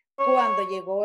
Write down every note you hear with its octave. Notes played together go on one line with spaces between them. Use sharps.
C#5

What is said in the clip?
cuando llegó